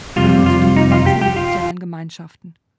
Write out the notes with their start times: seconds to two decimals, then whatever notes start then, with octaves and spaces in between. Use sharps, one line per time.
0.16 F2 C3 G3 F4
0.46 F4
0.76 D#4
0.92 F4
1.06 G4
1.22 G4
1.37 F4